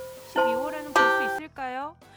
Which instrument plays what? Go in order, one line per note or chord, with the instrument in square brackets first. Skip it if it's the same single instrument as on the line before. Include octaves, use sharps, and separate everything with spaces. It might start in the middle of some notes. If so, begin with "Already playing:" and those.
Already playing: [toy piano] C5
E4 C5 A5 C6
[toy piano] E4 C5 A5 C6 [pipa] G4